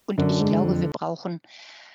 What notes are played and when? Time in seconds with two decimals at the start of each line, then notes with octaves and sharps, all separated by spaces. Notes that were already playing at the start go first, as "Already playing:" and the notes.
0.18 F#2 D3
0.40 G#2
0.64 F2